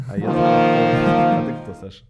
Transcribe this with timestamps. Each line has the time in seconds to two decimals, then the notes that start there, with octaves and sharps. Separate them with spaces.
0.22 D#3 F3 A#3